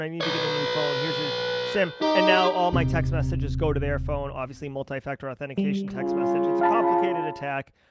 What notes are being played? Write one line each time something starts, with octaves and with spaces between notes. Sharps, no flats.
B4 C#5
D#4 G4
D#1 C3
G3
C#3 F4
F5 A5 B5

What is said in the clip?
I need to get a new phone. Here's your SIM. And now all my text messages go to their phone. Obviously, multi factor authentication text message. It's a complicated attack.